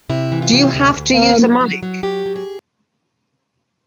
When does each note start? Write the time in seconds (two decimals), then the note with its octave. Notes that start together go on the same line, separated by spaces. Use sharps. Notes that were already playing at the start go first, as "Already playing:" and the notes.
0.09 C3 E4
0.32 E3
0.42 F4
0.53 C3
0.74 D2
0.96 D2
1.17 E3
1.40 F#3
1.61 F#3
1.83 F#3
2.03 F#3 G4
2.26 F#3
2.36 G#4